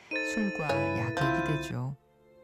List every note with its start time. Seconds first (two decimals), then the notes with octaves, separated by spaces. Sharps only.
0.11 D#4 A4 C5 A6 D#7
0.69 G2 C#3 E4 B4 C#5 G#5
1.17 C2 D3 F3 C4 E4 F4 G6